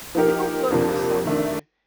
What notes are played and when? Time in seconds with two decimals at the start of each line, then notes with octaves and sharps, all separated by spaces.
0.15 F3 A#3 D#4 G4 A#4
0.70 F2 C3 F3 A#3 D4
1.25 D#3 A3 D4